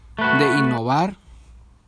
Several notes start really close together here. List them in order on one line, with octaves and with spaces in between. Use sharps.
A3 B4 F#4